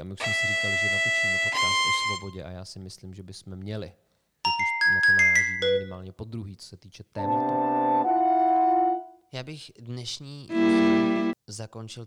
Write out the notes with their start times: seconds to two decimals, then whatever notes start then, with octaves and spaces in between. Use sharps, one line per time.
0.20 E5
1.54 C6
4.45 A#5
4.59 C7
4.81 G#6
5.03 G#6
5.19 C7
5.36 B6
5.62 B4
7.18 C3 B3 D4 C5 A5
8.05 E4 F4 F#5
10.53 G3 A#3 E4